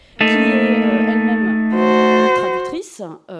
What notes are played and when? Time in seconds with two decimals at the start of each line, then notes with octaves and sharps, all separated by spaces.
0.21 A3 A#3 D#4
1.74 F#4 C5